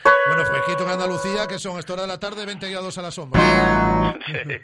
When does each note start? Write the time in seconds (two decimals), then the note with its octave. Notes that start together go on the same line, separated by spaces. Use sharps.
0.05 B4 C#5
3.34 A1 E3 F#3 G3 D#4 F4